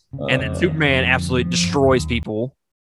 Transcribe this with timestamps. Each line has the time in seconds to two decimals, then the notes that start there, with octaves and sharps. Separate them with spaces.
0.13 C#3
0.38 F2
0.63 D#3
0.88 F2
1.13 D3
1.38 F3
1.63 F#2
1.87 D#2